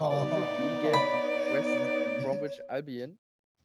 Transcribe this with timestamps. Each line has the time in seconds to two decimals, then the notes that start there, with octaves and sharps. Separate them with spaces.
0.10 B3 D#4 D5
0.93 C#5 B5